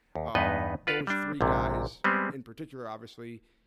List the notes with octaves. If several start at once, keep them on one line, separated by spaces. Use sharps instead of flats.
D#2
E2 G2 B3 D#4 B4 D#5
F4 B4 D5 F5 F#5
G3 D4
A#1 G#2 C3
G3 G#3 B3 C4 G#4